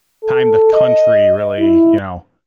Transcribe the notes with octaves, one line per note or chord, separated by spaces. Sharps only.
A4
D#5
E4